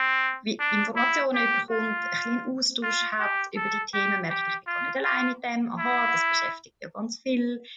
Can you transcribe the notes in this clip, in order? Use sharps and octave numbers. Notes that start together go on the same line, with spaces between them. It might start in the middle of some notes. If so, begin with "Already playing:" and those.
Already playing: C4
D4
E4
G4
F4
F4
G4
A4
G4
G4
F4
F4
E4